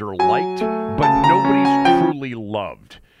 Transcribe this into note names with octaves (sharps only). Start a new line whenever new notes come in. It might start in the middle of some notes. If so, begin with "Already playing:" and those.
F#3 G#5
A3
C#3 A5
A#5
C#4
G#5
F3 G5